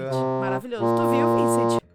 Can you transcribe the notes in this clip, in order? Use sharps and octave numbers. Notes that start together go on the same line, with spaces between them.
C3
A#2